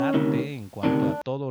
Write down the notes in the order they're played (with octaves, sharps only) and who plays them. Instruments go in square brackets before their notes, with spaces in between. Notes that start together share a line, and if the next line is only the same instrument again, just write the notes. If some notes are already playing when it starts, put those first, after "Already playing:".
Already playing: [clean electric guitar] C#4
D2 C3 D#3
D2 C3 D#3 D4